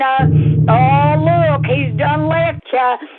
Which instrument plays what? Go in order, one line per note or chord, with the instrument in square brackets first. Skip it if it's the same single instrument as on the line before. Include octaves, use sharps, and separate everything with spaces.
[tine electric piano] F#2 A#2 D3 D#3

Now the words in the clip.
Uh, oh, look, he's done left you.